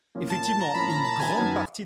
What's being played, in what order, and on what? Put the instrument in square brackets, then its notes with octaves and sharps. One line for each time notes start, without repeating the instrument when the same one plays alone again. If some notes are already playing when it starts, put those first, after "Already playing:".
[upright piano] A2 F3 A#3 C#4
[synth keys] A5
A5
A#5
[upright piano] A2 F3 A#3 C#4 [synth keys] B5
[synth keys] A#5
A5
G#5
[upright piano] F#2 D#3 F#3 B3 D#4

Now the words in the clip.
Effectivement, une grande partie